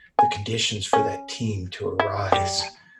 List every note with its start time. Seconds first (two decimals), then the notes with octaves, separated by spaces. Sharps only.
0.19 G#5
0.93 C#4
2.00 E4
2.32 G3